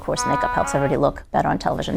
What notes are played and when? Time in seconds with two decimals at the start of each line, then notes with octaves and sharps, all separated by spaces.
0.17 B3
0.64 C#4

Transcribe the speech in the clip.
course, makeup helps everybody look better on television.